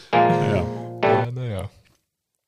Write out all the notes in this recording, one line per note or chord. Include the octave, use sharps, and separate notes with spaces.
A#2 F3 G#3 A#3
B2 G3 A3